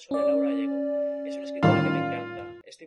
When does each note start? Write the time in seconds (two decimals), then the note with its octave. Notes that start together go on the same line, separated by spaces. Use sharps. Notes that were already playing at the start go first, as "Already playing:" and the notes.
0.11 C#4 D5
1.63 A2 D#3 G3 F4